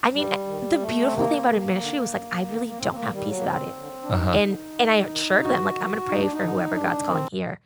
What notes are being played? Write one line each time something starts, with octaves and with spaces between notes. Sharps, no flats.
G2 G3
D#3
D2 A3
C4
C3 D#3 A#3
D#2
D3
F#2
D#3
A#3
D#2 C4
C4
A#3
D#3 G3
F#3
A#3
D#2 C4
D3
D4
G2 D#4
D3
D#2
D#3
F#2 F#4
D#3
D2 D#4
D4
D#4
D3
G2 D4
D#3 C4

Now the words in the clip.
I mean, the beautiful thing about ministry was like, I really don't have peace about it. Uh huh. And and I assured them, like, I'm going to pray for whoever God's calling here.